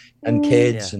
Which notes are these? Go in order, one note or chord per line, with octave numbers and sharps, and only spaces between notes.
D4